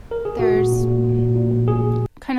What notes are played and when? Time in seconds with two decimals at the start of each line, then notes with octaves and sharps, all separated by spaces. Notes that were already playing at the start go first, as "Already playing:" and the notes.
0.11 A#4
0.25 G#4
0.39 A#2 F#4
0.56 A#2
0.71 A#2
0.87 A#2
1.03 A#2
1.19 A#2
1.35 A#2
1.52 A#2
1.68 A#2 G#4
1.83 A#2